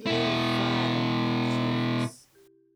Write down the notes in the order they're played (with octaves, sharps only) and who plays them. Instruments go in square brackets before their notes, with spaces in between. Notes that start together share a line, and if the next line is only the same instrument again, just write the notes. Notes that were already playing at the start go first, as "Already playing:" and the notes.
[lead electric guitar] B2 E4